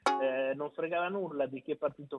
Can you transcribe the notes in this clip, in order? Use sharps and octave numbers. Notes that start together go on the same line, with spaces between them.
C#4 F#4 G#4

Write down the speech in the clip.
eh, non fregava nulla di che partito